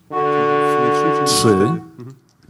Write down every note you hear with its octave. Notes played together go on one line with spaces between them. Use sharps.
D3 F#4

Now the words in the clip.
Czyli w sumie trzy, czy Trzy. cztery? Mhm.